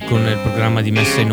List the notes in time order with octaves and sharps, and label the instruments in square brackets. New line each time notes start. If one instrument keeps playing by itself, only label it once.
[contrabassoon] A1 [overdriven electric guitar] G#3
[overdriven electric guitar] G2 [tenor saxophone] C4
[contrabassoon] F#1
[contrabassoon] F2 [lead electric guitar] C#3 [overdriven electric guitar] G#3 [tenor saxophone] G4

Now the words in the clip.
con il programma di messa in